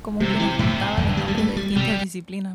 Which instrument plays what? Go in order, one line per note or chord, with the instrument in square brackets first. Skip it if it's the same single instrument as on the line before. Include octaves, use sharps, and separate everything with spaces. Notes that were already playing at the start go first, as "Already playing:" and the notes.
[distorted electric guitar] C3 [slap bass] G3
[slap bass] E3
[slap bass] A2 [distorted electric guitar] C3
[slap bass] E2 [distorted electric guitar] G2
[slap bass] D3
G3
G3
A3
G3
[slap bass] C3 [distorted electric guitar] G3